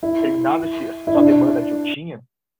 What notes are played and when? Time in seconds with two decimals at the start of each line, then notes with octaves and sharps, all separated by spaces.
0.03 E4
1.07 E4
1.15 D4